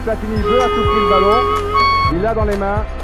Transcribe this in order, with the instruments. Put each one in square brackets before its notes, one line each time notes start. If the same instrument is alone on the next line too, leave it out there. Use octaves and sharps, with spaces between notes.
[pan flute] G#4
[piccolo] C#6
C#6